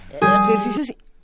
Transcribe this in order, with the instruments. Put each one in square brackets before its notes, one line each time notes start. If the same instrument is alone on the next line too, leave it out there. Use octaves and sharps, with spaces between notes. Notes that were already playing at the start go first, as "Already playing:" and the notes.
[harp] G3 G#4